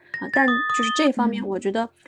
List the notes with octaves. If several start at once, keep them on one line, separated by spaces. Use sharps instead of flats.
A#6
A6
D#6
D#6
G7